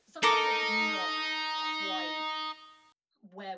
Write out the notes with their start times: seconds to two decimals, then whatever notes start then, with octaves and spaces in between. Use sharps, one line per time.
0.23 D#4 A4 A#4 D6